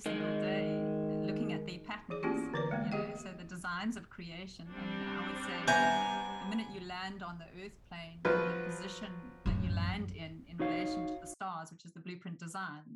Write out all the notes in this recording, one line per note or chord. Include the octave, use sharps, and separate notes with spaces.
D#3 G#3
E3 G#4 D5
A#3 B3 C#4 E4 F4 G4
D3 E3 B4 C#5 D5
G#3 A#3 B3
G4 G#4 D#5 G5
G3 C4 D4
B3 E5 G#5 A#5 G6
F3 F#3 B4
A1 F#2
D#4 F#4 C#5 F5